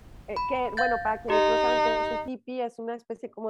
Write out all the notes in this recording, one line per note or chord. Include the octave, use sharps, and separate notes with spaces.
B5
F5 G6 A6
D#4 G4